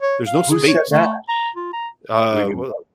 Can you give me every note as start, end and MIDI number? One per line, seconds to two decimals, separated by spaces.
0.02 0.18 73
0.27 0.47 77
0.51 0.64 68
0.68 0.84 73
0.91 1.14 57
1.29 1.50 82
1.56 1.73 65
1.73 1.88 82